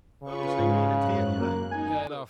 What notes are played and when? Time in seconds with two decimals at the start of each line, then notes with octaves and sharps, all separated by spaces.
0.23 C#3 F4 B4 C#6
0.59 G#2 G#3
0.96 F#2 F#6
1.40 A#3
1.71 D#4 G#5